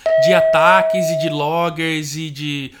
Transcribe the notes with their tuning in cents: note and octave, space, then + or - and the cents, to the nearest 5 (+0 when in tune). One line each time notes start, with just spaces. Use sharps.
E5 -40